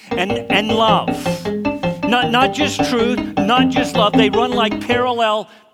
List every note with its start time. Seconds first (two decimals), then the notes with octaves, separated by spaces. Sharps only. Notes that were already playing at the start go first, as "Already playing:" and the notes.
0.11 A#3
0.30 A#2
0.50 A#1
0.69 A#2
0.88 F3
1.08 A#1
1.26 F3
1.45 G#3
1.65 D4
1.83 F3
2.03 D4
2.22 D#3
2.42 G3
2.61 G2
2.79 D3
2.99 G#3
3.18 D#4
3.37 D3
3.57 F2
3.76 D3
3.95 F3
4.14 F2
4.34 G#4
4.52 G#3
4.72 D#4
4.91 A#2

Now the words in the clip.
and, and love. Not, not just truth, not just love, they run like parallel